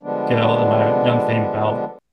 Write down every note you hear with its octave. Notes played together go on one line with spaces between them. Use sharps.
D3 F3 G3 G#3 B3 D4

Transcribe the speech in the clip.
girl at the moment, young female,